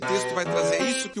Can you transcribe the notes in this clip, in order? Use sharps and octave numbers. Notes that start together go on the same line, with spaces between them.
B2
E2
C4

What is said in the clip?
texto vai trazer, é isso que